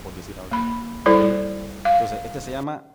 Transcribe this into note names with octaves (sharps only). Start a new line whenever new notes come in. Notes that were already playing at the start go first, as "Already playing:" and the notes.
A#3 B5
G3 E4 A4 C5 D5
F5